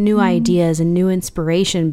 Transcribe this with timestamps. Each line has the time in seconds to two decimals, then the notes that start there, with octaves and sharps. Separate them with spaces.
0.14 A#3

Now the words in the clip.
new ideas and new inspiration.